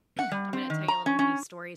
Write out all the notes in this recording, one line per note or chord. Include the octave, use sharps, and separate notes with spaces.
F#5
G3
C4
D#3
A#5
C#4
C#4